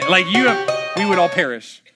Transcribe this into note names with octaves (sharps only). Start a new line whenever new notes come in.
C#4
F#4
G4
D#5
A5
C#5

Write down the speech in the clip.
Like you have, we would all perish